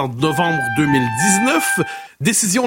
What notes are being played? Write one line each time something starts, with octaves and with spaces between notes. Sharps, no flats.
G5
A5
G5